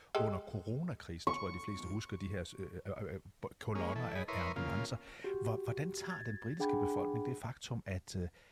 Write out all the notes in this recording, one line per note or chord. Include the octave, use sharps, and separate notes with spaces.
G#3 G4 A4
C#6
G#3 A#3 C#4
E3 A4
G#4 D#5 B5
E4 A#4 B4 C#5 C6 D#6
C#3 A#3 F4
F#4 G4
G#6 A6
D4 G#4 F#5 G5 B5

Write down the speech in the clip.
under coronakrisen, tror jeg, de fleste husker de her øh, øh, øh, øh, øh kolonner af, af ambulancer. Hvordan tager den britiske befolkning det faktum, at, øh,